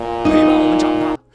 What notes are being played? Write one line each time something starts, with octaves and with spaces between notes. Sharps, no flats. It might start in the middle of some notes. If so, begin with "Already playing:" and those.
Already playing: A#2
D#4